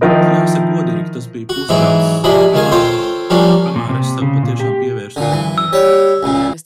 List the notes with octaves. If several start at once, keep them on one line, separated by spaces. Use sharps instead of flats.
D#3 F3 E4 A#4 D#5
F#4
G#2 E3 F#3 D#4 E4 G#4
A#1 C3 D4 G#4 D#5 B5
C#2 D#3 G#4 F5 G#5
C4 F4 A4 C5 C#5
F3 G3 A#3 C#4 D4
A#2
C3
C#3
A#2
G4
A#2 D3
E3
E6
G3 C#5
C#2 A#2